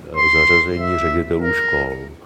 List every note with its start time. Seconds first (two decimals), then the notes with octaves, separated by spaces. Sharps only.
0.16 C6
0.79 E5
1.41 A#4